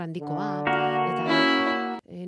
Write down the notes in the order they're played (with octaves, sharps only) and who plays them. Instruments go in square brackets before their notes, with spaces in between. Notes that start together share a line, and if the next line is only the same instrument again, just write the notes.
[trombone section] D3
[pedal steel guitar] A#3 F#4 A#4
[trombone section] C#4 [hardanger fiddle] E4